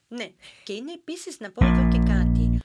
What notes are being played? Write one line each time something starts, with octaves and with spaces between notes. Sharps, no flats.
A#1 A#2